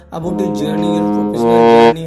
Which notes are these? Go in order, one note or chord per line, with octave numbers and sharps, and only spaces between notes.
G#2
G#2
A#2